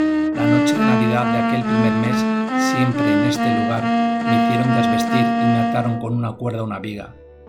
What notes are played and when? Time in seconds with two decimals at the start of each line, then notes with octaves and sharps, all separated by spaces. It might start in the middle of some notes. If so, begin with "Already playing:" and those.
Already playing: D#4
0.36 D4
0.79 A3
1.22 A#3
1.65 A3
2.09 A3
2.52 C4
2.96 D4
3.39 A#3
3.82 A#3
4.24 A#3
4.68 A#3
5.11 A#3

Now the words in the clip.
La noche de Navidad de aquel primer mes siempre en este lugar, me hicieron desvestir y me ataron con una cuerda a una viga,